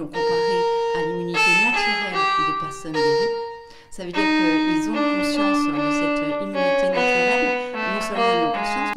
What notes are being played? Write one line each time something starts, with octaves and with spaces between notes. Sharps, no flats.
A#4
A4
G#4
G4
A#4
D#4
D4
D4
D4
C#4
B3
A3
A#3
G#3